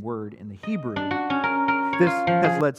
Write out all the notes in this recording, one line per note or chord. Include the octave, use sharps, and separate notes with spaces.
D#5
D4
F#4
C#4
A#4
A#4
C#5
F4
F3
G#4